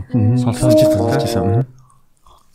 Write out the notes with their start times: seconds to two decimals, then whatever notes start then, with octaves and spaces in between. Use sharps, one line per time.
0.11 B3
0.59 D#4
0.96 A#2
1.28 A#2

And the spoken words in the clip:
Сонсож байсан.